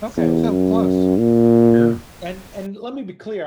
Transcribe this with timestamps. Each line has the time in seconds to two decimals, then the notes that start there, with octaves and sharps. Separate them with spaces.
0.16 E2
0.50 F#2
1.18 A#2